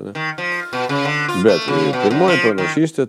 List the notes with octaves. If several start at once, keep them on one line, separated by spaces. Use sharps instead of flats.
D#3
F3
B2
C#3
D3
F4
A3
C#3
B2
F#2
F3
D#3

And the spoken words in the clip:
ne? Bet e, pirmoji pranašystė